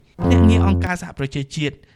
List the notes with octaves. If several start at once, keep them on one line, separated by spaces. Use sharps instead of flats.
F2